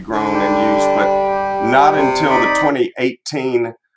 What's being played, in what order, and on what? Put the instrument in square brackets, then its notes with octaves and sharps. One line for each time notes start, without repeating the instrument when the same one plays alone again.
[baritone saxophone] D3
[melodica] G3 G4
[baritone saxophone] C3
[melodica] D#4 D5 B5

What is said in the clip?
grown and used, but not until the 2018